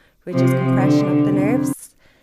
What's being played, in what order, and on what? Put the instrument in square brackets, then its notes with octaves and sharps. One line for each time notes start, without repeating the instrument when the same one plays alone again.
[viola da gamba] C3 F3
D3
F2